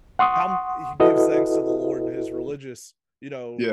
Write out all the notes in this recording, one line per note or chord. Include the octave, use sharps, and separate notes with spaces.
F#5 C6 C#6 D#6
E4 F#4 A4 B4 D#5